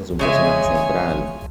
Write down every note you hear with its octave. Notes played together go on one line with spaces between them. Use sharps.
C#3 G#3 C#5 E5 G#5